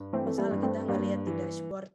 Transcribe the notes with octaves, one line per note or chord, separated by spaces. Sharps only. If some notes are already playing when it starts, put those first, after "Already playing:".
Already playing: G2
E3 A3 C4
A3
G3 A#3
G2
A3 C4
G2 G3 A#3
E3